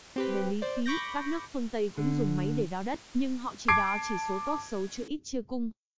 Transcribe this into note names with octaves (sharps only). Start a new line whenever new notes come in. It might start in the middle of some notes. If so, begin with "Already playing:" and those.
C4 G4 B4
C5 D5
B5 C#6 D6 G6 A#6
D3
A5 D6 G#6 C7 D7